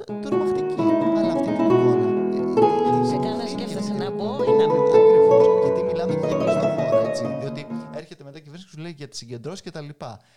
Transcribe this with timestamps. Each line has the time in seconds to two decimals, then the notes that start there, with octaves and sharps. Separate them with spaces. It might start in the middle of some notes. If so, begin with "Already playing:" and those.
0.09 G#3
0.32 D#2 F#4
0.55 D#3
0.78 G#3 E4
0.89 D#4
1.00 D#2 E4
1.23 E2 D#4
1.35 C#4
1.47 G#3 D#4
1.59 E4
1.70 B2 F#4
1.93 G#3
2.17 E2
2.39 E2
2.57 A4
2.62 E2 G#4
2.86 B2
3.09 F#2
3.31 F#2
3.55 G#3
3.77 G#3
4.01 G#3
4.23 G#3
4.39 B4
4.47 C#3 A4
4.70 C#3 B4
4.94 F#2 A4
5.17 F#2
5.31 C#5
5.39 F#2 B4
5.62 F#2
5.86 F#2
6.09 D#3
6.23 D#5
6.31 F#2 C#5
6.40 D#5
6.47 E5
6.56 D#3
6.63 E5
6.78 D#2 D#5
6.92 C#5
7.02 D#2 D#5
7.24 C#3 D#5
7.47 D#2
7.70 D#2